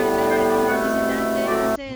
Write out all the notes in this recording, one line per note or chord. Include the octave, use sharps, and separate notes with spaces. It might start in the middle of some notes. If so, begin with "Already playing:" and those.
Already playing: A2 G3 B3
C5
D5
C2 B2 A3 C4 F#5
E5
E5
E5
A2 F#3 A3 C4 D5